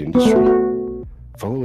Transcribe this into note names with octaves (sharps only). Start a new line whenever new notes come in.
B3
A3
F#4
F#4